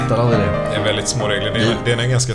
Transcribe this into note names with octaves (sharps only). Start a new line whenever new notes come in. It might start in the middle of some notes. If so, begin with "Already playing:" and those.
Already playing: C3 D#3 A#3 F5
D5
D#2 D#3 G#3 D#5
C5
D5
D#5
G#2 G3 A#3 D4
G#2 D#3 G3 C4 D#5
C5
D5
D5
D2 D3 G#3 C4 C5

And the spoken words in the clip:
fattade aldrig det. Det är väldigt små regler. Det det ena är ganska